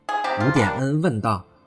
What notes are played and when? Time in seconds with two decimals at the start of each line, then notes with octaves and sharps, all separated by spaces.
0.09 G#4
0.24 C3 G4
0.40 F4
0.56 G3 A#3 D4